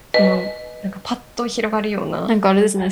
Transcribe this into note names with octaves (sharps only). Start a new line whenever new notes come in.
B4 D#5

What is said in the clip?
そのなんかパッと広がるような。なんかあれですね。